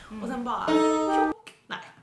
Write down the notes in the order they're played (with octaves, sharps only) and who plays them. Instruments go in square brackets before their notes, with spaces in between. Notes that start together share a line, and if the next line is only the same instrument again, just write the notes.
[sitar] D#4 [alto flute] A4
[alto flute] G4